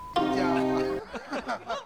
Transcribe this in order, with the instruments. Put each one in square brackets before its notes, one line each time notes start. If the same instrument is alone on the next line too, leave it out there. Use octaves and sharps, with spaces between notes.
[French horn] C3 [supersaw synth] D#4 [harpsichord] F4